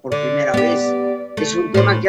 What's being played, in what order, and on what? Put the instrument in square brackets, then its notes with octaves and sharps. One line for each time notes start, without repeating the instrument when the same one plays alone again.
[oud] D3 [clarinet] D5
[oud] B3 G4
A3
A2 C5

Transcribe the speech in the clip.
por primera vez, es un tema que